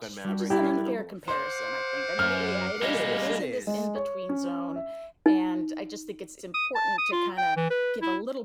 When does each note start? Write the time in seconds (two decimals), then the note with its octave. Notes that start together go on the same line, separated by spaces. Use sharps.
0.24 G3 D4 F#4
0.50 E4 G4 D5 A#5 D6
1.28 C5 F5 F#5 C6 D6
2.19 F#2 F6
2.82 G3 G#3 A#3 D#5
3.67 G#3
3.96 C#5
4.29 C#4
4.76 E5
5.26 D#4
6.54 D#6
6.75 A5
6.98 D#6
7.12 F4
7.38 G5
7.56 E3
7.70 B4
8.01 E4